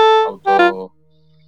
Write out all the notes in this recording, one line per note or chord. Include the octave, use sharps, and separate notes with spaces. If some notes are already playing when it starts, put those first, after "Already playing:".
Already playing: A4
G4
F4